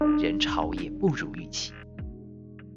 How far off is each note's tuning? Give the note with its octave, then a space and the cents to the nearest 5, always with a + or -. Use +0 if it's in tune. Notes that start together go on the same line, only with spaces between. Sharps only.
D4 +40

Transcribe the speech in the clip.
人潮也不如预期。